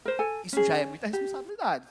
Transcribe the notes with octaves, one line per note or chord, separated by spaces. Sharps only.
A#4 C5
A4 G#5
C#4 G#4
G4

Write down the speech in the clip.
Isso já é muita responsabilidade.